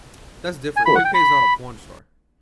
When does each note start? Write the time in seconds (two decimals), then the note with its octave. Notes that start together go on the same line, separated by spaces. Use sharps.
0.76 G#5
0.86 B5
0.95 F#5
1.05 G5
1.14 B5